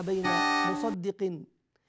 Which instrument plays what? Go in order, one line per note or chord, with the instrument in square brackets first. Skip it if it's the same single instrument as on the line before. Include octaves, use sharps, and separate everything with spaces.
[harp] D4 C#5 [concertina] G4 F#5 A5 [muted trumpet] D#5